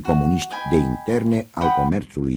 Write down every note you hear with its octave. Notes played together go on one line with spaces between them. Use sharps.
F#4
D#5 G5 G#5 B5
F#5 G5 B5 D#6